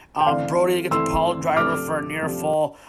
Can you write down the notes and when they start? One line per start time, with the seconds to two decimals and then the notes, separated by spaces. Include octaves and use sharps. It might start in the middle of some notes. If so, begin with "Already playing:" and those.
0.21 G5
0.26 E3 A3 C4 E4 A4 D5 F5
0.91 E3 A3 C4 E4 A4 C6 E6
1.56 C3 F3 A3 D4 G4 D6 F6
2.22 C3 F3 A3 D4 G4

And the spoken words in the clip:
Um, Brody gets a pile driver for a near fall.